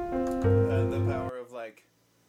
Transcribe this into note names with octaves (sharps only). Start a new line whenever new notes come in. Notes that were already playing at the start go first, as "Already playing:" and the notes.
Already playing: F4
C4
G2 A#4
G#2
G2
G#2 F3
G2
G#2 F4